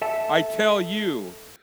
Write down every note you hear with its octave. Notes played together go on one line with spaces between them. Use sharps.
A4 E5 A5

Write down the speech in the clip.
I tell you,